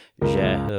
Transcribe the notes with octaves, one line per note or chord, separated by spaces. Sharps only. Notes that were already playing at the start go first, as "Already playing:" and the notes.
C#2 A#4
C#2